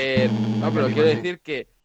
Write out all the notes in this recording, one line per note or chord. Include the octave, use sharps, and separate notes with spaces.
A#2 G#3 A3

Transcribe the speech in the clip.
No, pero quiero decir que